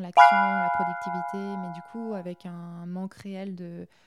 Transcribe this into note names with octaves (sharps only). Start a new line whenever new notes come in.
F5 G#5 B5 F6 F#6 C7